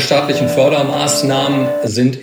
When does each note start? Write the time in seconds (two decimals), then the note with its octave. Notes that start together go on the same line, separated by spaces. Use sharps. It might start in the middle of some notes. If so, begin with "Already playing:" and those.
Already playing: A3 B3
0.18 D3
0.33 E3
0.48 B3
0.62 C4
0.77 D4
0.93 C4
1.06 A3
1.30 C4
1.37 B3
1.45 D4
1.51 C4
1.66 B3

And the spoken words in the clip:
staatlichen Fördermaßnahmen sind